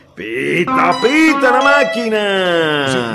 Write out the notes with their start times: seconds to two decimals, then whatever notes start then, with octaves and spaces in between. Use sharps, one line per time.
0.67 C4
0.92 B5
1.28 C#4
1.61 E5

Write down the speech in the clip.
pita, pita la máquina.